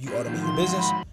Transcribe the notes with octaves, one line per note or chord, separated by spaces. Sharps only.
C4 F4 G4
E2 D#3 F3
C6
G#2 F3 F#4
B5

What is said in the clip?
you automate your business,